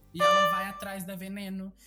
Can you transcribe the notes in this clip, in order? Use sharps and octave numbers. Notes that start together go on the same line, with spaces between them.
D5